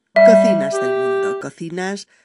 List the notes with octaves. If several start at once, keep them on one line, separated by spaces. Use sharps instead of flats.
G3 E5
G4